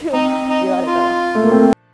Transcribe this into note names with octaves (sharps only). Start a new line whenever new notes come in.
C4 D#4
D#4
F4
A3
A#3
C4